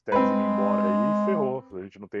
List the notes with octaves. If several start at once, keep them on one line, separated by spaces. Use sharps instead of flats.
G#3 C4 B4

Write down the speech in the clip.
Telles indo embora aí ferrou. A gente não tem